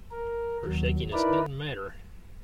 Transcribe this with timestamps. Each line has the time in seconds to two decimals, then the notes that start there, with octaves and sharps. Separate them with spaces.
0.11 A#4
0.65 D#2 F#3
1.13 D#4 E4 A#4 B4 D5